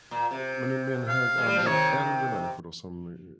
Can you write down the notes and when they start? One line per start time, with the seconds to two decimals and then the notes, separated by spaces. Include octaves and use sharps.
0.11 A#2
0.31 C3
1.08 F5
1.38 G#3
1.47 G3
1.57 F3
1.66 C3 D#3 C#5